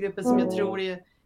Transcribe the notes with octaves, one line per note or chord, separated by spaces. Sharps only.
A2 F#3 B3